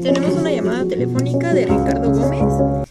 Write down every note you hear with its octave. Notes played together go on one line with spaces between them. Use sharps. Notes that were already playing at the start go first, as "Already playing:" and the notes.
Already playing: F3
C#4
F#3
G#4
F#3
F#3
B2
B2
C#4
F#3
C#2
C#4
C#3
C#4
C#2
C#4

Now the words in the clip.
tenemos una llamada telefónica de Ricardo Gómez